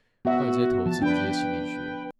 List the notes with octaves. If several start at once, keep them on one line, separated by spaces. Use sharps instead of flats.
B3 F#4 E5
F3 A5
D4 B4 G5